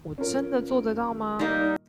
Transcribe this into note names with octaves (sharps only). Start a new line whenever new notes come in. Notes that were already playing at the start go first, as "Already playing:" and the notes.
C#4 F4 A#4
G3 A#3 D#4